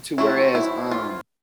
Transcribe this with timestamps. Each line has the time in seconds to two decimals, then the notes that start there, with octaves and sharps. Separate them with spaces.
0.18 F#3 A3 C4 E4
0.55 E4
0.91 F4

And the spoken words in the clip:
To whereas, um,